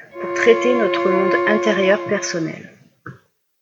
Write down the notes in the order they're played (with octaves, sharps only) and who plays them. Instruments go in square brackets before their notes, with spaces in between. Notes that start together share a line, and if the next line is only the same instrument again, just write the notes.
[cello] F4 C#5